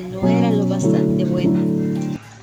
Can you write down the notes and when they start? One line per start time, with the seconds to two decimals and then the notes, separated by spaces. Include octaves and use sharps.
0.21 B2 F#3 C#4
0.82 D3 F#3 A3 E4
1.43 D3 F#3 A3 E4